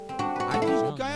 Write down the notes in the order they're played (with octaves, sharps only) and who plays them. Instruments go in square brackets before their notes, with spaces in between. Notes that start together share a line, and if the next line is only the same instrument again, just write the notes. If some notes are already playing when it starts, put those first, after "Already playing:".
Already playing: [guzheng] G3 A3
C4
[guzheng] D4 [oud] F#4
[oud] F#4 [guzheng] B4
[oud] F#4 [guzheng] A4
[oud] E4
[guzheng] G4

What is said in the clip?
I He's think young, The guy man.